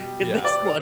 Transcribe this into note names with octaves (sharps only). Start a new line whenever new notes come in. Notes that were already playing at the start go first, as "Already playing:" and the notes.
Already playing: B2 G3
D5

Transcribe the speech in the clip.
in Yeah, this really.